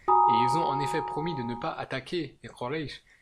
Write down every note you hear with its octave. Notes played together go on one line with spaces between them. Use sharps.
F#4 G#5 A#5 B5 D#6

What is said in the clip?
Et ils ont en effet promis de ne pas attaquer les Quraysh,